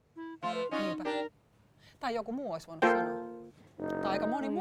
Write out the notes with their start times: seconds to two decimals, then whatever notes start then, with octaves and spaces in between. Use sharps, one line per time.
0.16 E4
0.43 F3 A3 F4 F5
0.55 B4
0.71 C#4 D#4 F4 F#4 D#5
1.05 D4 G4 A#4
2.82 A#3 F4 A4 C5 G5
3.78 F#1 D#4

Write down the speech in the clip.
Niinpä. Tai joku muu olisi voinut sanoa. Tai aika moni niin.